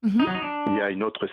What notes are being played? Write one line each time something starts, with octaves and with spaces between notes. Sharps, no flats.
D#4
F#3
D#4
D4